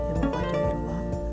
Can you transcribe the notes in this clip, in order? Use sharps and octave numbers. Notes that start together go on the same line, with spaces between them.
C#4
B4
C5
D5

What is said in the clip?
山鳩色は